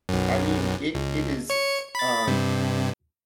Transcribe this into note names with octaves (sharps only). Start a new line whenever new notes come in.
B1 F#2
C#2
C#5 C#7
B5 A6
G2 C3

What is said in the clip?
I mean, it it is um